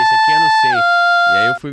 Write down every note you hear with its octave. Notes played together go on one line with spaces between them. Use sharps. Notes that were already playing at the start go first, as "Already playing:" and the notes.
Already playing: A5
F5